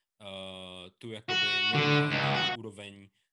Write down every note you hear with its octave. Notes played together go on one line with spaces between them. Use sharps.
F#4
D3
C#2
F#4